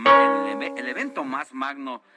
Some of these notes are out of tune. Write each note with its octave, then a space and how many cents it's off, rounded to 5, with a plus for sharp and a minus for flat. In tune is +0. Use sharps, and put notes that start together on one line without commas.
C#4 +0 A#4 +35 C#5 +0